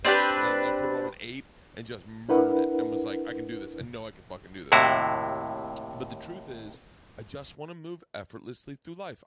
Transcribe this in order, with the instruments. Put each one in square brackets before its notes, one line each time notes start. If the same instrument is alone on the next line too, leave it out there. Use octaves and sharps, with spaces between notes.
[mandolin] C4 D4 G4 B4
[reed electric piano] D4 E4 A#4 B4 F#5
[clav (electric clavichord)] D#2 A2 C3 E4 F#4